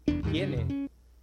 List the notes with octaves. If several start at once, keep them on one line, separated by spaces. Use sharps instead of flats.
F1 E2 D4
D#2 G#2 D#3 G3
G2 C#3
F2 C3
C#4